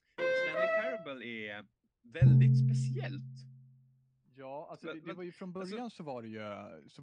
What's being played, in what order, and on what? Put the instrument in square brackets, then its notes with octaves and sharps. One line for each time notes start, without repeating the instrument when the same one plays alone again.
[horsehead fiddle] C5
E5
[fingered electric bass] C3 A3